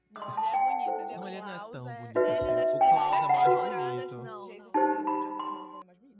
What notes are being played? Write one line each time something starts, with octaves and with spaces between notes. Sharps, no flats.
D#6
C6
A5
G5
F#5
E4 A4 C5
D#4 F#4 B4 E5
E5
G5
A5
B5
F#5
F#4 B4
D#4 G4 C5 A5
B5
C6